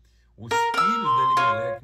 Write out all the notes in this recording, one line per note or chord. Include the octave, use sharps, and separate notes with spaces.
A#4
A#4 E6
C6
F4 C#5